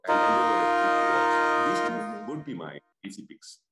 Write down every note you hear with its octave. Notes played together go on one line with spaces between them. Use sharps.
D#4 F4 A#4 D#5